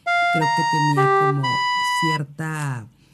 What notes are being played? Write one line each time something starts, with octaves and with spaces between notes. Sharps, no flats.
F5
A#5
G4
B5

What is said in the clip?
creo que tenía como cierta